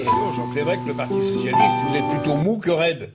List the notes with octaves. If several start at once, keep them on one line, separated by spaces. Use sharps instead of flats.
B5
B2 A5
B2
B2
B2
G3
B2
A5
B2 G5
D4
D4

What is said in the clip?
veux. C'est vrai que le Parti Socialiste, vous êtes plutôt mou que raide.